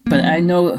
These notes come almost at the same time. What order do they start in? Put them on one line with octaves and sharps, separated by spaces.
A#3 F3 D4 C4